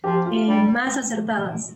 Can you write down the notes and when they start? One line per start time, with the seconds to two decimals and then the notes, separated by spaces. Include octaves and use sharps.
0.04 F3 G4
0.26 F4
0.48 G3 D4